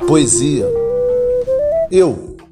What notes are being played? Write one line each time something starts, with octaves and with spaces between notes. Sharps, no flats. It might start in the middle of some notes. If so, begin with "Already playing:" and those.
Already playing: F4
F4
F#4
B4
A#4
B4
C5
D5
E5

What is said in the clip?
poesia. Eu,